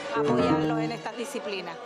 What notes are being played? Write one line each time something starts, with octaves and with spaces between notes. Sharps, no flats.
D3
B2
F2
D#3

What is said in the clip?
apoyarlos en estas disciplinas.